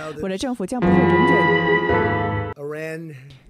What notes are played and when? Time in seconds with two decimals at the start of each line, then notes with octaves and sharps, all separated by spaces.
0.82 F#2 E3 F3 G#4 B5
1.89 D#2 G#2 A4 B4 F5